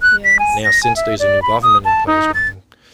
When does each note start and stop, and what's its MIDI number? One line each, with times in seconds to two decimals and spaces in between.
0.02 0.16 90
0.24 0.37 95
0.39 0.58 80
0.64 0.82 94
0.83 0.95 80
0.96 1.15 76
1.19 1.42 74
1.42 1.57 83
1.63 1.78 87
1.85 2.04 81
2.07 2.31 63
2.34 2.48 93